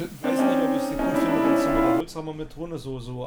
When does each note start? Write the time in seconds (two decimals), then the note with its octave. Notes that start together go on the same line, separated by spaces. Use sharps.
0.24 C4 D4
0.39 C#4 D#4
0.99 C#4 D#4
1.14 D4 E4
1.28 D4 E4
1.39 E4
1.44 C#4 D#4
1.59 E4
1.67 F4
1.75 E4
1.84 F4